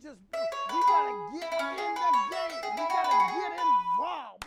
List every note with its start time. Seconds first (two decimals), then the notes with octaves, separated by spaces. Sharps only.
0.33 E5
0.52 C#5
0.69 B4
0.81 B4
0.87 G#4
1.42 E4
1.52 E4
1.59 C#4
1.78 G#4
1.96 B4
2.13 C#5
2.32 E5
2.50 E5
2.63 G#4
2.77 E4
2.90 F#4
3.04 B4
3.11 G#4
3.20 F#4
3.28 G#4
3.58 B4